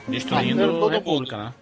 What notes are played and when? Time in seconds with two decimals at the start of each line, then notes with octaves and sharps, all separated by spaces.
0.08 C4
0.30 G3
0.41 A#3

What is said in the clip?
Destruindo ah, a República, né?